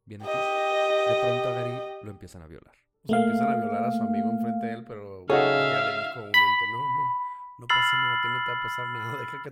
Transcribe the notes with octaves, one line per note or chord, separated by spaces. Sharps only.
G4 D#5
A3 A#3 F5
C#3 D#4 F#4 G#4 A4 C#5 E5 F5
B5
B5 E6 F6 A6 C7 F#7